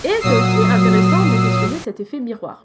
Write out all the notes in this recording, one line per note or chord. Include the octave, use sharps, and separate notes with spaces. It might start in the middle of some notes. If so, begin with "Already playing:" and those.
A#2 F#3 D#6 E6 C7